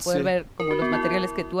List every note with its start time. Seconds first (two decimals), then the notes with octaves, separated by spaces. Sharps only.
0.60 A#4
0.71 F#4
0.82 B3
0.93 E4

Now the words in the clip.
poder ver como los materiales que tú